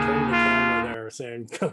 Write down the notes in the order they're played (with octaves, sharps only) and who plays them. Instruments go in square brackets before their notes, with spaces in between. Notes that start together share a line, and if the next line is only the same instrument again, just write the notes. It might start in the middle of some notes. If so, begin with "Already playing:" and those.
Already playing: [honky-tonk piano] D#2 C#3 [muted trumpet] G#4
[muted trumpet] F4